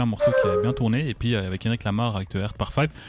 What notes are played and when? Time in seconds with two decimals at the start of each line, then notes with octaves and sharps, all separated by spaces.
0.20 D5
0.31 C5
0.43 G#4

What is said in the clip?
un morceau qui a bien tourné. Et puis euh, avec Kendrick Lamar avec The Earth Par 5.